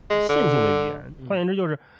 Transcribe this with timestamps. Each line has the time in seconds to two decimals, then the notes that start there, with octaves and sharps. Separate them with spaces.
0.10 G#3
0.29 D3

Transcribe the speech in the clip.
线性的语言。换言之，就是